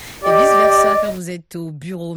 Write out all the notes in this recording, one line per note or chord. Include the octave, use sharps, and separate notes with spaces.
G4 D5 D#5